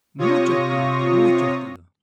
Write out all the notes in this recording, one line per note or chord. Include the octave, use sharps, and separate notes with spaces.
C3 F4 C#5 C#6 D#6 A#6